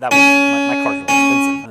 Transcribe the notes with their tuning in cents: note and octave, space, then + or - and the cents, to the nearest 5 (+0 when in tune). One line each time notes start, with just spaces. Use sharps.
C#4 +20
C#4 +0